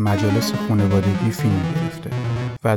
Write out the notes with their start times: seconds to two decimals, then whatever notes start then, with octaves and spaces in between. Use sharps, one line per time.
0.06 D#4
0.17 D4
0.30 C#4
0.42 G#3
0.54 G#3
0.79 F#3
0.90 F#3
1.02 F#3
1.15 F3
1.39 D3
1.50 D#3
1.64 E3
1.76 E3
2.12 B2
2.24 A#2
2.36 B2